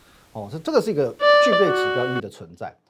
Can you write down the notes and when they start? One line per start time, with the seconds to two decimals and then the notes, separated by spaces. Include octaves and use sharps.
1.21 D5
1.67 F#4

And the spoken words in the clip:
哦，这这个是一个具备指标意义的存在。